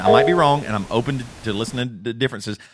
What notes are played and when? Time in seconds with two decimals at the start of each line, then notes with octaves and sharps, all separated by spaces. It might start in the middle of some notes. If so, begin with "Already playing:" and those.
0.05 G#4 A#4 D#5 E5 F#5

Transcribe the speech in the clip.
I might be wrong, and I'm open to, to listening to differences.